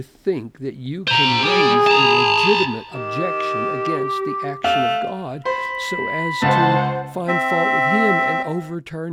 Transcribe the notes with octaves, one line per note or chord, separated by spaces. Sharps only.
C5 A#5
G3 G4 G#4
A5 A#5
D#3 G4
A3 F5
C5 B5
C#2 C5 F#5 A5
C4 E5